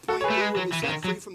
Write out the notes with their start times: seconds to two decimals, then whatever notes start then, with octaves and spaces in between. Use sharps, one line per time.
0.08 F#4 A4
0.21 C#5
0.24 G#4 B4
0.30 A3
0.41 G#3
0.56 F#3
0.72 E3
0.83 C#3
0.88 D#3
1.04 F#3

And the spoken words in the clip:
point we will be set free from